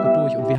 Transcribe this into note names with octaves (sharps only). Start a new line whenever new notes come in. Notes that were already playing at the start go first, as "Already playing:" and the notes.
Already playing: G3 B3 E4 G4 E5
E4 G4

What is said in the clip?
gut durch. Und wir